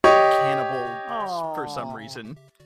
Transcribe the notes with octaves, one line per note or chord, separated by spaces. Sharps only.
G4 C#5 D#5 C#6